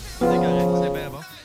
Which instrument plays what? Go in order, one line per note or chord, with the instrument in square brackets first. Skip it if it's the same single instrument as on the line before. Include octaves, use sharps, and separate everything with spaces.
[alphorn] C#3 [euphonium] F3 [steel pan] B3 F4